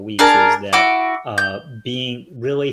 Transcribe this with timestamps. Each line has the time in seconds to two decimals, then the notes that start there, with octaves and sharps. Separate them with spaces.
0.19 D4 G#4 A#4 A5
0.73 E4 F#4 D6
1.38 G6